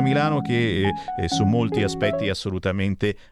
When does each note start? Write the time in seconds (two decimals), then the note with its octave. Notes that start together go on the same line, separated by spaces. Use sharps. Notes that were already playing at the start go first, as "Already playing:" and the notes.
Already playing: F#2 E3 G#3 C#4 F#5
0.85 G#5
1.08 F#5
1.32 F#2 E3 C#4 F#5
1.72 G#4
1.77 F#4
2.03 E5
2.13 C#5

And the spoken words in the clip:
Milano che eh, eh, su molti aspetti è assolutamente